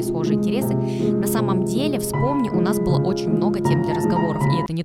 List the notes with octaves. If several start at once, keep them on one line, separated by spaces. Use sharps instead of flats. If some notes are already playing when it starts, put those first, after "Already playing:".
Already playing: C3 F3 G#3
F3 G#3
C3
F3 G#3
C3
F3 G#3
C#3 B5
F3 G#3
C#3
F3 G#3
C#3 A#5
A5
F3 G#3
A#5
C#3 B5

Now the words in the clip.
схожие интересы, на самом деле, вспомни, у нас было очень много тем для разговоров, и это не